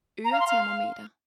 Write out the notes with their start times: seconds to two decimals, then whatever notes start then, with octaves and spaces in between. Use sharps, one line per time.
0.25 A#5
0.32 F5
0.40 C6
0.48 F5